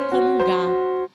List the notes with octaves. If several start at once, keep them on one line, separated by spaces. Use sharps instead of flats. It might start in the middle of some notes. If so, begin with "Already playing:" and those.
Already playing: C#4 C5
F#4
C5
F#4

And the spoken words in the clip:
comungar.